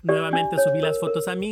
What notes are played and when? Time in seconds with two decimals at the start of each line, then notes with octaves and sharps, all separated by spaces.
0.09 G4 D5
0.33 D4
0.58 C#5
0.83 A#4
1.07 A#4